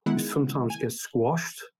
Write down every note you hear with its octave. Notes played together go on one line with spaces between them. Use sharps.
D#3 G#3 B3 E4 F#5
G#5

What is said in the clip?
It sometimes gets squashed